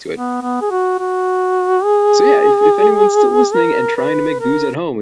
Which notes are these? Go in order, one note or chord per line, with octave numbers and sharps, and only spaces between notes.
B3
B3
G#4
F#4
F#4
G#4
A#4
B4
A#4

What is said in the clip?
to it. So yeah, if, if anyone's still listening and trying to make booze at home